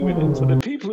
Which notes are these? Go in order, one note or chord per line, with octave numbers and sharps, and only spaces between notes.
F#3
F3
D#3
C#3
C3